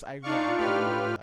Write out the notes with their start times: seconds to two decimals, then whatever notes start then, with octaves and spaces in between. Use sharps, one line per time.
0.22 D4 D#4 F4 D5 F5 C#6
0.58 A2 F4 G4 B4 F6